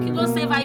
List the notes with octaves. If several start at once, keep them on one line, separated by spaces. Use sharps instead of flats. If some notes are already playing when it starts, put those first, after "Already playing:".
Already playing: B2
A#3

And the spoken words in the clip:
que você vai